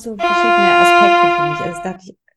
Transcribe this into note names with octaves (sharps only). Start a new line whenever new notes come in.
F4